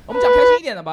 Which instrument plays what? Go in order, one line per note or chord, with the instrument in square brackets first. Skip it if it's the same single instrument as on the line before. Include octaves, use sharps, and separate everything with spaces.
[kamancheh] B4